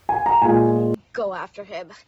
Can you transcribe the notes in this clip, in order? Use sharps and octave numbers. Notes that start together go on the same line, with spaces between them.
G#5
A#5
A#2 G#3 F4 G#5